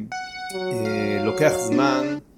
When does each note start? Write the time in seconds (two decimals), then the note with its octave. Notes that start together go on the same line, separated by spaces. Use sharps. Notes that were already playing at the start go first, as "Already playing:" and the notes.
0.12 F#5
0.53 F#3
0.85 F5
1.72 D4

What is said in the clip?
אה, לוקח זמן